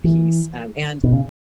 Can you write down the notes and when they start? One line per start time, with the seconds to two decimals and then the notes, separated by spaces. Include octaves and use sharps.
0.04 E3
1.03 B2
1.13 C#3